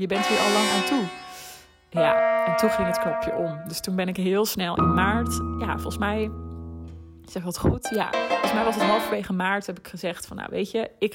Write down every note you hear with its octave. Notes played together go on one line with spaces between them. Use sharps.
G3 C4 D4 F#4
A#3 E5
E2 A#3 E4 C#6 D#6
G5
A#3 E4 C5
C5 F5 G#5 A#5
G3 A#3 C#4
G#3 A3 D4 D#4 F4